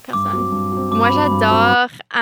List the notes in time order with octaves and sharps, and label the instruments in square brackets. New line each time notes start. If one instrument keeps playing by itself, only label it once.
[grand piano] G2 [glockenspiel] D6
[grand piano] F#3 C4
G2
F#3
C4
[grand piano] G2 [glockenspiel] D6
[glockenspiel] B5
[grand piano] F#3 C4
G2
F#3 C4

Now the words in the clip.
personne. Moi, j'adore